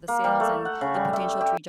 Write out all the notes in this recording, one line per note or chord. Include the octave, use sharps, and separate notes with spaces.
A#3
G3
A3
F#5
C#3
G3
E5
G4